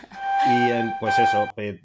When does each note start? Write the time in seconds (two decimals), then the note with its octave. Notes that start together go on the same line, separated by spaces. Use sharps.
0.19 G5
1.07 G5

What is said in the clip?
Y pues eso,